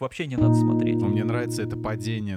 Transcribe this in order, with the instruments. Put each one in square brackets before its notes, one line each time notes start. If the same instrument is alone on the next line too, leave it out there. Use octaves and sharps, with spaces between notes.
[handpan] A#2 D#4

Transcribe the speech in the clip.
вообще не надо смотреть. Мне нравится это падение